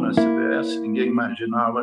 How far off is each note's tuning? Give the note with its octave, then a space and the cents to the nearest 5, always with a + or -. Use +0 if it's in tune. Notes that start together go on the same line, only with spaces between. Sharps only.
A#3 +0 E4 +0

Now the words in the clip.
na CBS, ninguém imaginava